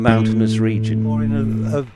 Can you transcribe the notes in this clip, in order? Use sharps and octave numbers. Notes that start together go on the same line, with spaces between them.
A2 A3